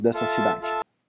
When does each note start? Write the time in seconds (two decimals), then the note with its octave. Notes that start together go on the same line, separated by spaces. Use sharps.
0.13 F4 A4 E5 A5
0.62 F4 A4 E5 A5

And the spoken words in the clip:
dessa cidade.